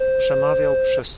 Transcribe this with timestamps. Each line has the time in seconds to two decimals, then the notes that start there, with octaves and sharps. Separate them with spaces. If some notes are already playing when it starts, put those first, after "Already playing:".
Already playing: C5